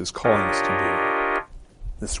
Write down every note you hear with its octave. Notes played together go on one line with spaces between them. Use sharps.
D4 F4 G4 A#4 C#5 D#5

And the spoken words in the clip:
is calling us to do this